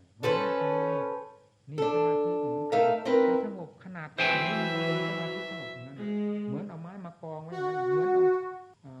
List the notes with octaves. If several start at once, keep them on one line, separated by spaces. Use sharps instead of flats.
C#4 A4 B4 C5
D4 A4
A3 D#4 A#4 E5 F5
C4 D#4 E4 A#4 B4
E3 F#3 C5 E5 G5 G#5
G#3
F#4